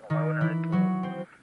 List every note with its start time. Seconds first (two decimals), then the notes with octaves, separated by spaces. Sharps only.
0.10 D#3 D#4
0.41 E3 E4
0.72 F#3 F#4
1.03 C4 C5